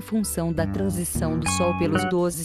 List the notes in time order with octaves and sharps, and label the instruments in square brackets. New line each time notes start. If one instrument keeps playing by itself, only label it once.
[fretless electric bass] G2
D#2 A#2
[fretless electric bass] F#2 [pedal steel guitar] G#5 C#6
[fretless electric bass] G2
[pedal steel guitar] F#3 F#5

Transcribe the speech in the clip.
função da transição do Sol pelos 12